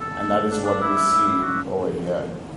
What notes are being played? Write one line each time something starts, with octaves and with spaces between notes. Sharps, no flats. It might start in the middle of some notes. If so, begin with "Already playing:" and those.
Already playing: A4
D4
D4 D6
E4 E6
E6
E4
F#4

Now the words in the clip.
And that is what we see over here.